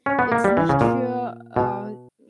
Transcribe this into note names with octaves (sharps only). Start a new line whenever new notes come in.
C#4
B3
A#3
G3
E3
C#3
A#2
B2